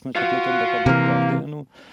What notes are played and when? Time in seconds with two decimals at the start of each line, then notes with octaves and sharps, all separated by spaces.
0.16 F4 F#4 C5 F5
0.86 C3 E3 A#3